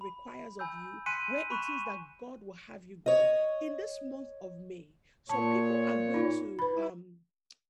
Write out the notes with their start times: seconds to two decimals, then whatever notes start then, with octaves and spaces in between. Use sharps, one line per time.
0.01 B5
0.59 G#5 B5 E6 G6
1.06 G#5 C6 F#6 B6 C#7 D#7
1.51 B5 C#6 F#6 D#7 E7
3.06 C#5 D#5
5.29 A#2 C#5 A5
6.14 D#4 F4
6.59 B4 B5
6.74 E4